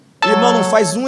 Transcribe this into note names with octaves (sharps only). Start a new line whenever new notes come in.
F#3 A4 C#5 A5